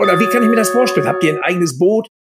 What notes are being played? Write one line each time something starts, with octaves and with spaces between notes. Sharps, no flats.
F#4 C#5 D#6 A6